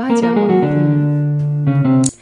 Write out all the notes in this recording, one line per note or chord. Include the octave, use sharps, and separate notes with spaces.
A#3 A#4
A#3 A#4
G#3 G#4
F#3 F#4
D3 D4
C#3 C#4
C3 C4